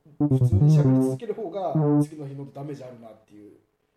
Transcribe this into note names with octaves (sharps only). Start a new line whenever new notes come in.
D3
C3
B2
G2
D3
D#3
D3
C3
D#3
D3